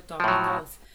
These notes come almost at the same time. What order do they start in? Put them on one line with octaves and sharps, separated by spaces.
F3 A2 F#3